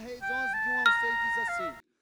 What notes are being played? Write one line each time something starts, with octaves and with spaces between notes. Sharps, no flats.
G5
A5
A#5 F6
F5
E5